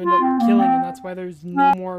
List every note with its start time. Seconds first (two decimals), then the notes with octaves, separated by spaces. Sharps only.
0.03 F4
0.21 C4
0.40 A#3
0.59 C4
1.55 C#4